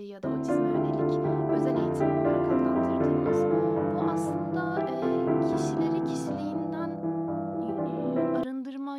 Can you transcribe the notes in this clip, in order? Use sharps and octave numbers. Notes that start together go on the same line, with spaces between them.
D2 C4 E4
D3 D4 F4
A4
D2 E4 G4
D3 F4 A4
D2 E4 G4
D3 E4 G4
F2 F4 A4
D3 E4 G4
F2 D4 F4
D3 C4 E4
F2 E4 G4
D3 F4 A4
G2 F4 A4
E3
G2
E3
G2
E3
E3 E4 G4
C3 F4 A4
D2 E4 G4
D2
E3
C3
G2
E3
G2
E3
G2
E3
G4
E3 D4 F4
B3 D4
C3
C4 E4